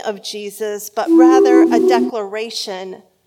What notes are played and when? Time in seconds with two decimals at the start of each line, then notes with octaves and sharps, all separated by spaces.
1.07 E4
1.30 G4
1.47 E4
1.66 B3
1.78 F#4
1.92 B3